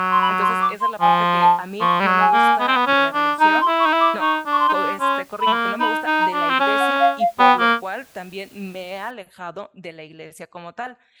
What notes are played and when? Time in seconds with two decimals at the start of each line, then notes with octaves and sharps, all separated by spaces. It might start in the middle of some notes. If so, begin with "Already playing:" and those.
Already playing: F#3
0.11 C6
0.21 B5
0.41 C6
0.61 D6
0.80 C6
1.01 F3 G#5
1.40 A5
1.80 F3 C#6
2.00 G3
2.07 F#3
2.20 G#5
2.33 A#3
2.60 B3
2.68 C4
2.76 B3
2.87 C#4
3.14 D4
3.40 D#4 A#5
3.61 C6
3.67 E4
3.79 C#6
3.86 D#4
3.93 E4
4.00 D6
4.20 D#4 C#6
4.46 D4
4.52 C#6
4.59 C6
4.69 D#4
4.73 D4
5.00 C#4 C6
5.40 B5
5.46 A3
5.53 A#3
5.80 D#4 B5
6.06 D#4
6.20 A#5
6.33 D4
6.50 C4
6.59 C#4 G#5
6.80 F#5
7.00 F5
7.19 F5
7.39 B3 G5
7.59 A#3